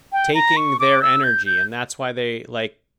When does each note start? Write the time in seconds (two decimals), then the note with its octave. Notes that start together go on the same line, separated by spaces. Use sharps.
0.12 G5
0.35 A#5
0.57 C#6
0.80 D6
1.02 E6
1.24 G6
1.46 G6